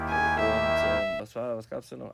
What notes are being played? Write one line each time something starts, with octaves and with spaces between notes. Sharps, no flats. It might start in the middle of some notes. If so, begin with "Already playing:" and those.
Already playing: D#2 D#3 A#3 E4 G4
G#5
E5